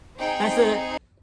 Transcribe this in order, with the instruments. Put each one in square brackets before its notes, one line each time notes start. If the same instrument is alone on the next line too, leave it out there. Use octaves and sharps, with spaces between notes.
[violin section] C4 D#4 G#4 G5